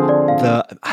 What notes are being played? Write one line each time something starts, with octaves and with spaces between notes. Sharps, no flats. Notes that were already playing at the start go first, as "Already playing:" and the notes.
Already playing: D3 F3 C4 F4 G#4
D5
F5